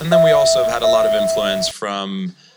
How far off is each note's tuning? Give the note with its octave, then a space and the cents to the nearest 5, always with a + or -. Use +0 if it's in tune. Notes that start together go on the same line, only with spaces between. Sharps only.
E5 -10
E5 -10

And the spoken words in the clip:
And then we also have had a lot of influence from